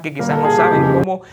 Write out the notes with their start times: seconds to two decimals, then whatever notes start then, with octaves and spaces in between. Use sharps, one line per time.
0.19 A#2 G3 A#3 A#4
0.31 A4
0.45 G#4
0.58 G4
0.71 F2 C#3 E3 G4